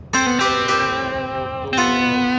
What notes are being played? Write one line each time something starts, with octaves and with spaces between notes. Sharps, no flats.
C4 A4 C5
B3
C4 G4 B4
G4 B4
C4
B3 F4 A4